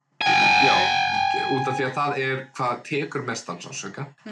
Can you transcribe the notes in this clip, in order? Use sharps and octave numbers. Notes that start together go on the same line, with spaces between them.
G5 G#5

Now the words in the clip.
já, út af því að það er hvað tekur mestan sásöka